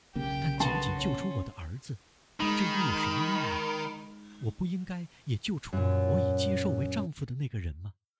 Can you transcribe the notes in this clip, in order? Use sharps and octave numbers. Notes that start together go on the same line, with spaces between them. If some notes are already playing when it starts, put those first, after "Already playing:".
B1 C#3 A#3 G4 G5
B3 F#4 A5 C6
C#4
D#3 G#3 D#4 B5
F#2 A#2